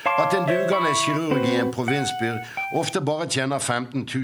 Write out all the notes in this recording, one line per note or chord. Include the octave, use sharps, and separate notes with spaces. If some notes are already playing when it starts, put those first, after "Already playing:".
C#5 F5 A5 C6 D6
C5 C#5 E5
E4 B5 C#6
C4 F#4 B4 C5
F#5
G5